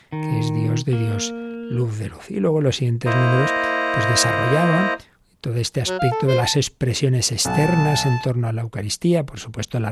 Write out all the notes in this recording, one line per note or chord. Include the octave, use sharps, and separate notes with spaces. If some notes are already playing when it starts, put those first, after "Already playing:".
D#3
A#3
A#3 E4 C5 D#5 A#5
F#3
F5
A4
C5
A5
B1 F#5 A5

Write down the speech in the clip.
que es Dios de Dios, luz de luz. Y luego los siguientes números, pues desarrollaba todo este aspecto de las expresiones externas en torno a la Eucaristía, por supuesto la